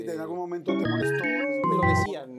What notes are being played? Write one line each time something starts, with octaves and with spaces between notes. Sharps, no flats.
G3 C#4 E4 C#6
A#2 D#5 G#6
C#3 G#4 G#5 A#5 G6
D4 C#7
E3 F#3 C6
F#2 A#2 G5 B6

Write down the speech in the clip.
Eh, ¿En algún momento te molestó? No, me lo decían.